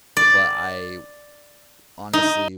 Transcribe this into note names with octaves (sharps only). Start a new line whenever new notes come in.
D5
D#4